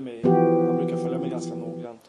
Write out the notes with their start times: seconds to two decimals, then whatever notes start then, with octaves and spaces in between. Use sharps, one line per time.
0.24 E3 F3 B3 F#4 G4